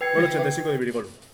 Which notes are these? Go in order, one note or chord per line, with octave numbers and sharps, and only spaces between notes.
B4 G5 G#6 C7 C#7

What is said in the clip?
Gol 85 de Virigol.